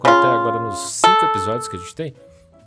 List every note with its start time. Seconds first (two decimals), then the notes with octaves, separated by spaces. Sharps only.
0.05 C#3 F4
1.04 A4